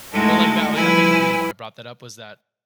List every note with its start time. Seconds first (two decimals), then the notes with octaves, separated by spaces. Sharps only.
0.13 G#3 A3 D#4 E4 F#4 A4
0.76 F3 G3 E4 B4 G#5